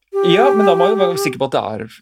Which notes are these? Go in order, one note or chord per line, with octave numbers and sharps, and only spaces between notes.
G4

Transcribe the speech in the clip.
Ja, men da må man være sikker på at det er,